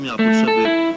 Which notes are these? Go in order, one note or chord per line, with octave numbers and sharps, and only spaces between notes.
A3
A4
E4